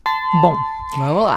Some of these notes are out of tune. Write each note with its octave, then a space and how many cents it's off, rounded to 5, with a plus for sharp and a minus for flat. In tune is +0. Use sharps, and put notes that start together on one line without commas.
A5 +0 C6 -35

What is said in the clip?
Bom, vamos lá.